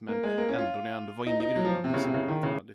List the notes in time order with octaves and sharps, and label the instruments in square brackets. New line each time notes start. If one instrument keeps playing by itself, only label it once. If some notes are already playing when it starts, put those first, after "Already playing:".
[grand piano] A#3
G#3
A#3
C#4
F4
D#4
D#4
F#3
F3
C3
C#3
C3
C#3
D#3
C#3